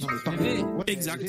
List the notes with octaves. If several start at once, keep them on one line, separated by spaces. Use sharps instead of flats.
D#6 E6 G6 A#6 C7 C#7
E1 F3 G#3 D4
G3 A3 E4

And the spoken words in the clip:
Non mais parler, ouais, exact.